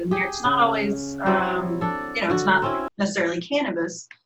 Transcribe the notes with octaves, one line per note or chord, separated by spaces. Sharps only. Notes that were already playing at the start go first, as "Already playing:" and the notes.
G4 G#4
C#3
F#3 G3 C4 E4
D4 A4
D3 F#4
C4 C#4 E4